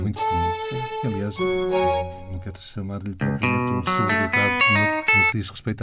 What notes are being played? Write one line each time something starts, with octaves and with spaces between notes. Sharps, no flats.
A4
F#3 C#6
A#4 C#5 G#5
C#2
B2
F#3
A3
B3
C#5
D#4
A4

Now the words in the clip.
muito pequenino. Sim. E, aliás, eu não, não quero chamar-lhe propriamente um sobredotado no, no, que diz respeito